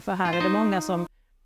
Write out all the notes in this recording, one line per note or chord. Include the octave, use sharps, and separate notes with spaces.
F4
C5
D#4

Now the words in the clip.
För här är det många som